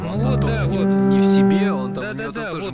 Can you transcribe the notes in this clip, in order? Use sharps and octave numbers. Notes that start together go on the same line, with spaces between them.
C#2
G3